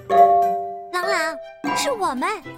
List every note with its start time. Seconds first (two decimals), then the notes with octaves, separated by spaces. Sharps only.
0.10 G4 D5 F5
1.03 E5
1.64 D4 F#5 G#5 B5